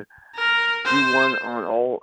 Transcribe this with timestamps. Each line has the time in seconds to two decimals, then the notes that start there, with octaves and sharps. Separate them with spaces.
0.35 A#4
0.85 C5